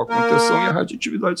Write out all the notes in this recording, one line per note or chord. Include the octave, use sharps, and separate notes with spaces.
A#3 A#4